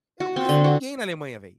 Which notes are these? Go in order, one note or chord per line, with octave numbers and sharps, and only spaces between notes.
F#4
C4
D3
F#4